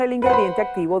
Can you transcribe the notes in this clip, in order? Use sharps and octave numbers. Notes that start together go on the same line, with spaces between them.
B4 C5 F#5 B5